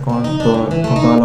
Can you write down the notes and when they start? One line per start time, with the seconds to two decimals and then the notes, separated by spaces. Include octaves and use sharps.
0.09 C4
0.24 D#4
0.40 D4
0.54 G#2
0.71 E3
0.84 A3
0.96 D#4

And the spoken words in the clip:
con, todo, con toda la